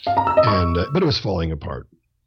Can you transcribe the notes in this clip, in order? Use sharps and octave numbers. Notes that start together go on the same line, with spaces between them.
F5
A#5
E6
D#5
C#6